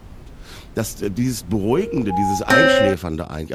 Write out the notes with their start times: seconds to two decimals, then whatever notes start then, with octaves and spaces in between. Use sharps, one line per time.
1.68 A#4
2.09 G#5
2.50 C4 C#5